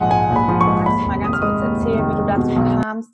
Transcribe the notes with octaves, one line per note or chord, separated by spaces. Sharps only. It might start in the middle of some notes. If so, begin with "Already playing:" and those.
Already playing: A#1 G#2 F3 G#3 F#5 G#5
G#2 G#5
A#1
B5
F3
C#6
G#3
D#2 B5
F1
D#3 D#6
F6
G#3 D#6
D#2
F1
D#3
G#3
B2
B1